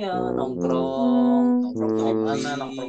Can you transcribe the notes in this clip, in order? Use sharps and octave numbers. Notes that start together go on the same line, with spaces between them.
B1
F2
B3
A2